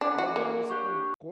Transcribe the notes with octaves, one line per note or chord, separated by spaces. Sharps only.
D4 E4 B4 F#5
F#4
A#3
D4 G4 C#5